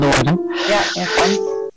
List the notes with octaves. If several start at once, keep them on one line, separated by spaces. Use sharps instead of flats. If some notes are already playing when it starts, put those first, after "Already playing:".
Already playing: E4
F4
A4
G4
C#5